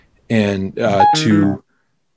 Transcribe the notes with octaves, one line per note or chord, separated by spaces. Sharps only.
B1
G#5
D#3
E3
C2